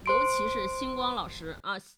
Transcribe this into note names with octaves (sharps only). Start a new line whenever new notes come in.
C5 C6 D7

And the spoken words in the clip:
尤其是星光老师啊。”